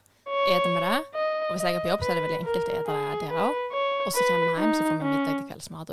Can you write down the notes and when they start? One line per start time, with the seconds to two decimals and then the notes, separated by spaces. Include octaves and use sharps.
0.30 C#5
1.15 D#5
1.58 D#5
2.01 B4
2.44 A#4
2.86 G#4
3.29 B4
3.72 C#5
4.15 B4
4.58 D#4
5.01 C#4